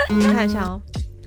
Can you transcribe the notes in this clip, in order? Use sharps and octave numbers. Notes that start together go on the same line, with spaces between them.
G#3